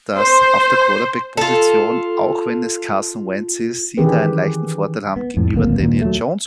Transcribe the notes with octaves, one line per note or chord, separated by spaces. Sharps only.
C5
F4 A4
D#3 E3 C#4 G4 G#4 B4
B3
F2 A2
D1 G#1 A#3
D#2 A#2
F#3 A3